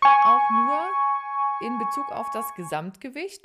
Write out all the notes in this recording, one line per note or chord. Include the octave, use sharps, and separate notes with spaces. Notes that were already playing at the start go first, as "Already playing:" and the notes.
G#5 C#6